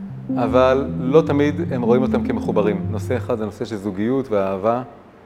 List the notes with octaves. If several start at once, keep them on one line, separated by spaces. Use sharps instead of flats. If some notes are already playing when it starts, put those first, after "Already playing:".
Already playing: G3
C3
C4
E2
B3
E3
D4
G2
F3
C3
A3
E2
C4
F3
F4
G2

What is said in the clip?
אבל לא תמיד הם רואים אותם כמחוברים. נושא אחד זה נושא של זוגיות ואהבה,